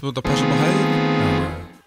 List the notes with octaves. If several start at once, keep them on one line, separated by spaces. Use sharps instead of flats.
D#3 F3 A3 B3 C4 G#4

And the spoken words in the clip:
Þú ert að- passa upp á hæðirnar Já, já